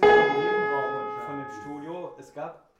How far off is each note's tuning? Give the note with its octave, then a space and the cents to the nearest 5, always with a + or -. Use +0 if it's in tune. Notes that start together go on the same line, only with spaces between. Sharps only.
G#4 +25